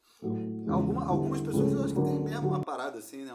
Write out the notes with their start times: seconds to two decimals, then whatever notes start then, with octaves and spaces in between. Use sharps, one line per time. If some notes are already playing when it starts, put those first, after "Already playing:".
0.22 A2 F#3 A3
0.66 E2 C#3 F3 G#3
1.09 D3 G3 B3 E4
1.53 C#2 C#3 F3 A3 C#4
1.96 D3 F#3 A#3 D4
2.42 D3 F#3